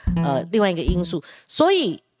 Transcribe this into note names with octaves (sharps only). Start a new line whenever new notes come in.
F3
E3
E3